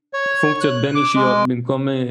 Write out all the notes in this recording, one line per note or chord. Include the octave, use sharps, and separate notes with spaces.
C#5
F#6
D6
G#3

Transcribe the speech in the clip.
פונקציות בין אישיות במקום uh,